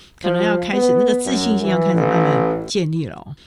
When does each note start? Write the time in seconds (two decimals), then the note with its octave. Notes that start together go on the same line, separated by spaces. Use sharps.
0.24 F3
0.73 B3
1.26 F#2
1.63 E3
1.94 A1